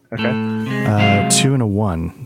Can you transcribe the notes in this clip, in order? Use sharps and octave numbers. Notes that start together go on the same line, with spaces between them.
A2 A4
C3 G#3
C3 F3 F#3 G#3 F5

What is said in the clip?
Okay. Uh, two and a one.